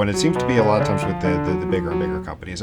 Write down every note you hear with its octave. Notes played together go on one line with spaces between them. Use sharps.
F#3
B2 B3
C#3 C#4
D3 D4
F3 F4
D3 D4
F#3
F3
F#3